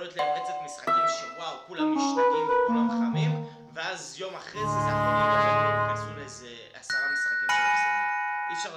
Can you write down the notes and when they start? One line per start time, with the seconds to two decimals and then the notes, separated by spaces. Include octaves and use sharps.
0.19 D5 F#5 C6
0.87 E5
1.79 D#4
1.96 C#4
2.17 B4
2.33 A#4
2.49 B4
2.68 A#3
2.89 A#3
3.13 D#3
4.56 D2 A2 D3 G#3 C6
6.90 F#6 A#6
7.49 G#5 B5 F6 A#6 C#7 D#7